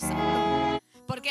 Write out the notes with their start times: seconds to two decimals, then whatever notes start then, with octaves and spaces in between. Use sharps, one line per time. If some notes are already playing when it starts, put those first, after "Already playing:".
Already playing: D#2 D#3 F#3
0.13 E4 G#4
0.47 D#2 C#3